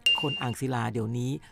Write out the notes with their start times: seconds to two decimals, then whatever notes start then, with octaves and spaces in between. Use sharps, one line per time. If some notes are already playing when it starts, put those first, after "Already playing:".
0.06 F7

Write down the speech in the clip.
คนอ่างศิลาเดี๋ยวนี้